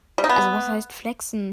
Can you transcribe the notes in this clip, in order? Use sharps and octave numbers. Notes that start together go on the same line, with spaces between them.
G3
D#4
B3